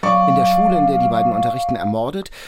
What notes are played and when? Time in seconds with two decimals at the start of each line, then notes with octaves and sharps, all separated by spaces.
0.03 F#3 D5 F5 C#6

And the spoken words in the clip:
in der Schule, in der die beiden unterrichten, ermordet.